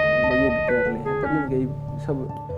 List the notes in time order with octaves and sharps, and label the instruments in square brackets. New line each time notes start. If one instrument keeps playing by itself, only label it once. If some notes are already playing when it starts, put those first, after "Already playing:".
Already playing: [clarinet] D#5
D#5
D#5
B4
G#4
C#4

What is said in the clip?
ये भी पैर ले हैं। पर इनके सब